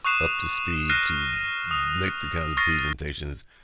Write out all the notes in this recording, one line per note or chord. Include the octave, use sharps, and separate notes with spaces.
C#6 D#6 F#6 C7 E7
F6 F#6 A#6 C7 D#7
D#6
C#6 F6 A6 A#6 C7